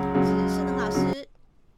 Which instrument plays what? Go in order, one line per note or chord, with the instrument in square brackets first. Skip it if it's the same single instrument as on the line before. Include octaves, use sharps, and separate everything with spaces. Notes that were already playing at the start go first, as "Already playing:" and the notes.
Already playing: [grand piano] C#2 C#3 F#3
C#2 C#3 F#3
C#3 F#3